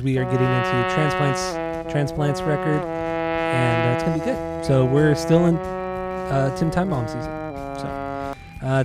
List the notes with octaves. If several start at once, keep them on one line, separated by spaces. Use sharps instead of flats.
F#3
E3
E3
F#3
E3
E3
F#3
D#3
C#3